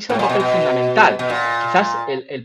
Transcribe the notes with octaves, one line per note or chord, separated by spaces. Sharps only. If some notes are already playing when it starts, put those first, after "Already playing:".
A2
A#2
B2
B2
B2
A#2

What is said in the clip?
será un papel fundamental. Quizás el,